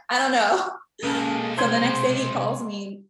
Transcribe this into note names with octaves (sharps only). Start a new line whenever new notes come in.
B1 G#3 A#3 C#4 A4
C3 G#3 C5 C6 G#6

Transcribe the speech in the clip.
I don't know. So the next day he calls me